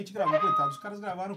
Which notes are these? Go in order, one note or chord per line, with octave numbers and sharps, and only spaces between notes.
D5
C6
D#5
D#6